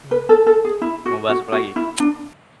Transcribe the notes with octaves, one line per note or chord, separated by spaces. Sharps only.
B4
A4
A4
G#4
E4
F#4
F#4
F#4
E4
D4